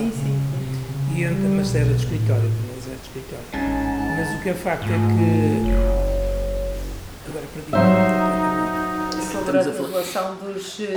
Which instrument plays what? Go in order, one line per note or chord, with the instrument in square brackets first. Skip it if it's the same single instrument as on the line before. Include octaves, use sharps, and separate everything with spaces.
[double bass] C#3
C3
C#3
G3
B1
A2
[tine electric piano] A1 C#4 G#5 [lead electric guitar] G#2 [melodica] A5
[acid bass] G#2 [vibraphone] A3 F4 G#5
[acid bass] F#1 [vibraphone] C#5
[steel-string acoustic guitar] F#3 C5 E5 [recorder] D#4